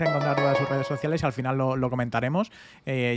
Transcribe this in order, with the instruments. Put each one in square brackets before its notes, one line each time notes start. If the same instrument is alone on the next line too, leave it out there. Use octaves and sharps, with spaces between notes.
[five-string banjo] E5
D5
C#5
C#5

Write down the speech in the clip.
a encontrar todas sus redes sociales y al final lo, comentaremos, eh,